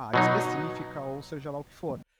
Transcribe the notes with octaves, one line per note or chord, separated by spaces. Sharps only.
B2 F#3 D#4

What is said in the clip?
área específica, ou seja lá o que for